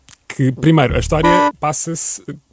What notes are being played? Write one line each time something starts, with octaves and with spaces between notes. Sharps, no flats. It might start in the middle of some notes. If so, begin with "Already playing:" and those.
D1
D4 B5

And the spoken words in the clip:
que, primeiro, a história passa-se